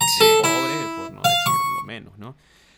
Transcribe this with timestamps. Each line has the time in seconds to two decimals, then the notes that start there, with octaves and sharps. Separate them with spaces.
0.01 A#5
0.21 A4
0.44 E4
1.24 F5
1.46 C#6